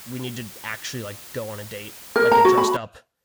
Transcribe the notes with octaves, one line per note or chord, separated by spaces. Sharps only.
A#4
A#5
F#4
B5